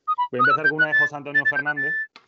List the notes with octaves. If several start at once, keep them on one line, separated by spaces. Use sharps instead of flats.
D#6
B5
D#6
F#6
E6
G6
F#6
A6
A6
A6
G6
F#6
A6